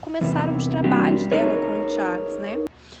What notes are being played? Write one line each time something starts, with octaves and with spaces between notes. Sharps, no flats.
E2 C3 E3
G3 A#3 C4 D4 F#4 G4
D#4 G#4 A#4 B4 C#5